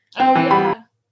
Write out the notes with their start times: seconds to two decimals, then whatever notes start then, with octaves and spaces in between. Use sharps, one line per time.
0.20 C4 G5
0.35 E3
0.51 G3 B5